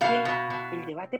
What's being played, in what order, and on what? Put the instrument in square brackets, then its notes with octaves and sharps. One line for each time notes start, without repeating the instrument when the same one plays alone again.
[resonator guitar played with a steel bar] B2 F5
B2
B2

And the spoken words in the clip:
que el debate